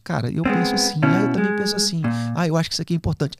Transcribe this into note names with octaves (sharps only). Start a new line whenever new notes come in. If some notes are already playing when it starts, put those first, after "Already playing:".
G#3 B3 C4
B2 C#4 E4
G#3
A#2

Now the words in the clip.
Cara, eu penso assim, ah, eu também penso assim. Ah, eu acho que isso aqui é importante.